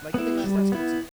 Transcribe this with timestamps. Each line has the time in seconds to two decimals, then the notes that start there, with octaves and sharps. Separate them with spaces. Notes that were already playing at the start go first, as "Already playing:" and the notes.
Already playing: F#5
0.14 B3 E4
0.44 G3
0.72 B3 E4